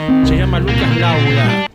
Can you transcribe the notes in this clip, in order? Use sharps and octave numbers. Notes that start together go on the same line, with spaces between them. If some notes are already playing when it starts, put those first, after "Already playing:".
Already playing: D#3
C4
C2
C3
C2
A#2 A#3
C4
A#2
A#3
A#2 F3
A#2 C4
A#2 C4
D#4
G3 D4